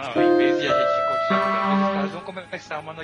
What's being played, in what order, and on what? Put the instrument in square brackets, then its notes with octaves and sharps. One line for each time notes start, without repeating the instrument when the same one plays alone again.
[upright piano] D#4 F4 [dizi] C5
[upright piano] D5 [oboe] E5
[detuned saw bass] G3 [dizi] C#6